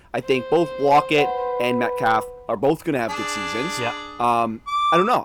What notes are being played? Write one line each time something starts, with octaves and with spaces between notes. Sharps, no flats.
C5
B4 F#5
D4 G#4 A5
D6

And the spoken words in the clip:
I think both Lockett and Metcalf are both going to have good seasons. Yeah. Um, I don't know.